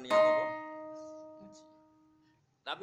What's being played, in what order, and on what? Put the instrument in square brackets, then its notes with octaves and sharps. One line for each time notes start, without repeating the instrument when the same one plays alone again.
[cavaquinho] D#4 C6